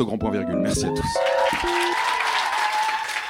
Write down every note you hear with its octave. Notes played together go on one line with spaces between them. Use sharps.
B3 E5
F#3 G#3 C4 D#4 D5 D#5
D#3 C4 G#4
C5 C#5 E5 F#5 A#5
F4 G5